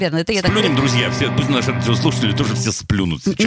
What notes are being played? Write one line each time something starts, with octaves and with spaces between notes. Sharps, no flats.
B2 G3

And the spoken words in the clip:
верно. Это я Сплюнем, так... друзья, все, пусть наши радиослушатели тоже все сплюнут сейчас.